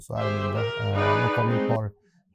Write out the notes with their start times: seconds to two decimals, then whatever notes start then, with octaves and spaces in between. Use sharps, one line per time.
0.18 G4 G#4 C5 E5
0.55 A#4
0.94 D#4 G#4 B4 D5
1.45 G#3 A3 C4 D#4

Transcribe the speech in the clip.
så är det mindre. Eh, men de kom ju ett par